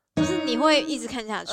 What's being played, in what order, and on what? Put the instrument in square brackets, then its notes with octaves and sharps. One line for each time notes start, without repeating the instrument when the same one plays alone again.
[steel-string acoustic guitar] D#4 C#5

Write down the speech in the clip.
就是你会一直看下去。